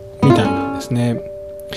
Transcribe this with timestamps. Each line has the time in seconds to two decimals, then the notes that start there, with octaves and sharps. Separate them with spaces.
0.23 B3
0.30 F4
0.37 A4
0.45 C#4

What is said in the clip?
みたいなんですね。